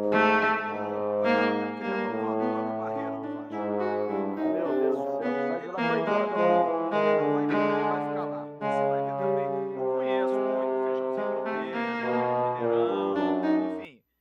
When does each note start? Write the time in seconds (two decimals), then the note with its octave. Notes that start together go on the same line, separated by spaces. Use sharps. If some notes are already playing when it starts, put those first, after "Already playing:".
Already playing: G#2
0.12 A3
0.68 G#2
1.25 A#3
1.81 G2 A#3
2.10 A2
2.39 B3
2.95 C#4
3.24 D4
3.52 G#2 E4
3.80 F#4
4.09 G2 E4
4.37 F#2 D#4
4.65 C3 D4
4.94 C#3
5.22 C#3 B3
5.78 E3 A#3
6.07 G#3
6.35 F3 G#3
6.64 E3
6.91 D#3 G#3
7.20 D3
7.49 G#3
8.62 C#3 G#3
9.19 G3
9.47 G3
9.74 C3
10.32 G#3
11.17 G#3
11.46 A3
11.74 A#3
12.02 B2
12.58 A#2
12.86 G2
13.15 F#2 D4
13.43 D#4